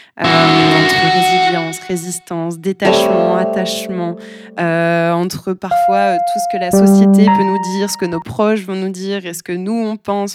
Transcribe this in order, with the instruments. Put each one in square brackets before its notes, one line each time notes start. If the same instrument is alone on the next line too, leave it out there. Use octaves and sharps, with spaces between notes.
[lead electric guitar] F#4 E5
[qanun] G3 A3 C4 C#5
[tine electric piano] F5
G3
A#5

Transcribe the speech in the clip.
euh, entre résilience, résistance, détachement, attachement, euh, entre parfois euh, tout ce que la société peut nous dire, ce que nos proches vont nous dire et ce que nous on pense.